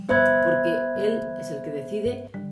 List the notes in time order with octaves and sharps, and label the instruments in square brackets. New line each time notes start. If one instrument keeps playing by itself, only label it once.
[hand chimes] B3 C5 E5 B5 G#6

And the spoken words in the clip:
Porque él es el que decide